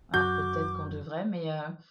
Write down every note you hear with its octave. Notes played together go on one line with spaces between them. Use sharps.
F#2 F#3 F#4 D6 G6